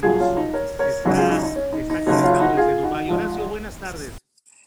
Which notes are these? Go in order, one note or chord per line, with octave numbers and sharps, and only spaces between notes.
C2 A#2 F#3 F4 G#4
C#4 F4
D#4
A#4 C#5
A#4 C#5
G#1 F#2 C#3 F#3 D#4 F#4
F4 G#4
D#4
D#4
C#4
D#4
D#4
F#1 F#2 C#3 F#3 D#4
C#4 F4
D#4 F#4
F4 G#4
D#4 F#4
G#1 G#2 F3